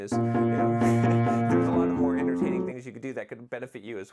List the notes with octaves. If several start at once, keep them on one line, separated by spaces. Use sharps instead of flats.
A#2
A#2
A#2
A#2
A#2
A#2
F2
F2
F2
F2
F#3